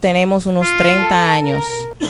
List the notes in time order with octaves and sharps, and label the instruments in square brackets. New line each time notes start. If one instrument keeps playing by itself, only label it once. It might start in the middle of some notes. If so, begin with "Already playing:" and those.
[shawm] F4
[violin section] A4
A#4